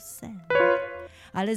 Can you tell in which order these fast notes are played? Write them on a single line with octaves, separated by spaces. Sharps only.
B4 C#5 F4